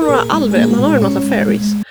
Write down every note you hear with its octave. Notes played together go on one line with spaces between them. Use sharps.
A#4
A#2 G#4
G#3
G#4
G#3 A#3 A#4
G#4
F#4
A#2
G#4
A#2 C#4 C#5
G#3
G#3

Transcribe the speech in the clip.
några alver än, han har en massa fairies.